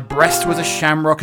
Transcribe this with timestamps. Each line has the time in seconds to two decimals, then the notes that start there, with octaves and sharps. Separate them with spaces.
0.10 G#4
0.20 B2 F4 G4
0.46 G3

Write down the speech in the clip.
breast was a shamrock